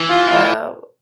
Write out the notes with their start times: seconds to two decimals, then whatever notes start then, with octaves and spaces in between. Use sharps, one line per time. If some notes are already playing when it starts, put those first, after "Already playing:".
Already playing: E3
0.10 F4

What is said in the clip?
а,